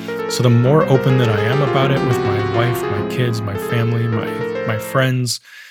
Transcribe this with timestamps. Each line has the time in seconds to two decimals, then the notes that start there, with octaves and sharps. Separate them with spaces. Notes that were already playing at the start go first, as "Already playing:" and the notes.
Already playing: A2 F3 A3 C#4
0.08 A#4
0.19 A4
0.29 A#4
0.65 C2 B2 G3
0.81 C5
0.95 A#4
1.10 G#4
1.23 A4
1.38 G#4
1.52 G4
1.67 F4
1.82 C#2 C3 F3 G#3 B3
1.96 G4
2.11 F#4
2.25 F#4
2.39 F#4
2.54 F4
2.68 F#4
2.83 G#4
2.97 A2 F3 G#3 C4
3.55 A4
3.62 G#4
3.69 A4
4.12 A2 F3 A3 D4 A#4
4.27 A4
4.41 A#4
4.55 C5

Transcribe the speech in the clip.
So the more open that I am about it with my wife, my kids, my family, my my friends,